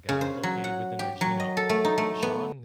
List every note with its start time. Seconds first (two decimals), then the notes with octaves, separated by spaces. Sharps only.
0.09 C#3
0.21 C5
0.43 F#3
0.64 F#5
0.99 G4
1.21 F#3
1.40 D#5
1.57 A4
1.69 A3
1.85 D#4
1.98 A3
2.23 B3